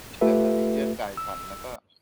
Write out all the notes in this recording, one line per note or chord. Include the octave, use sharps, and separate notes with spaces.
A3 F4 G4 A4 B4 E5
E6